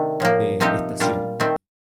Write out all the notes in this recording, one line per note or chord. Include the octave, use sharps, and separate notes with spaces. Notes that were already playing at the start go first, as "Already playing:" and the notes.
Already playing: C3 D#3 A3 D4
A2 F3 A#3
C3 F3 C4 D#4 G4
A#2 G3 D4 F4
D#3 A3 C4